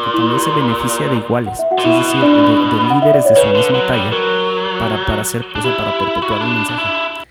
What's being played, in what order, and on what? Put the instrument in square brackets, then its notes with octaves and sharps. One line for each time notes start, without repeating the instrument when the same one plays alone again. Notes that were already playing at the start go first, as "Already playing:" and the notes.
Already playing: [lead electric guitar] A#2
[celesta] E4
G4
F#5
E5
F#4 F#5
[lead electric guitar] A#2
[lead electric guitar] B2 [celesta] E4 E5
[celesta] D4 D5
F#5
E5
D5
C#5
[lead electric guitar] C#3 [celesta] B4
[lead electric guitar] D3
F#3
G3
[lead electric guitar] F#3 [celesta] A#4
[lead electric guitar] D4
[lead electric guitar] E4 [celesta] G4
[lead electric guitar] F#4
E4
D4
D4
E4